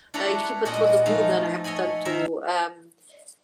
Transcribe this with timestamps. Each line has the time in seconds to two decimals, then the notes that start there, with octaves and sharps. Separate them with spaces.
0.14 D4 E4 A4 B4 C#5 A#5
0.65 A#2 G#3 B3 F#4 D#5 F#5
1.06 F3 A3 D#4 F5
1.64 A4 C#5 D#5 G#5 B5
2.05 D#3 A#4 C5 E5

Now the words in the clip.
a equipa toda muda, não é? Portanto, um,